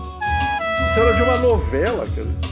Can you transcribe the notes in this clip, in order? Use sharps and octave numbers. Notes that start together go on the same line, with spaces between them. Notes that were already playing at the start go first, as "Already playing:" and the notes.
G#5
E5